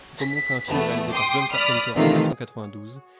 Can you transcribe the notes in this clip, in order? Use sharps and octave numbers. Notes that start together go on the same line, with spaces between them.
B6
E2 A3 B3
G5 C6 D6 D#6
D5 B5 D#6 F6
C3 D#3 E3 A3 F4